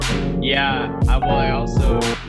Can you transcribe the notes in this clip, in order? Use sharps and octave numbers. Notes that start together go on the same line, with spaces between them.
D#2 C#3 F#3 A#3
F#2 C#3 A#3
F#5
A#1 A#2 F#3 A#3 G#5
A#2 A#3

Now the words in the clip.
Yeah, I, well, I also